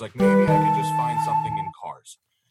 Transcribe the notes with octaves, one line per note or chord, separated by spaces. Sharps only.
G3 B4
D#3 A5